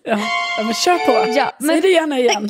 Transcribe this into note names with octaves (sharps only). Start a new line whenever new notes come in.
F5 C6 C#6
A4 F#5 D7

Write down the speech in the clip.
Ja. ja, men kör på. Ja, Säg men- det gärna igen.